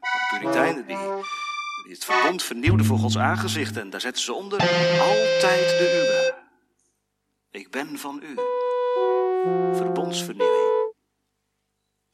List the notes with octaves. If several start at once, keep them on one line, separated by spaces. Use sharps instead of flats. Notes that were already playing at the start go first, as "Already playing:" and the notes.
F#5 B5
C#3 E3
G3
D6
F#4 D#5 A5 B5 C#6
G#2 A3
C5 A5
B4
F#4
F3
A4 B4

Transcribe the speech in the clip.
van Puritijnen die, die het verbond vernieuwden voor Gods aangezicht. En daar zetten ze onder, altijd de uwe. Ik ben van u. Verbondsvernieuwing. Dat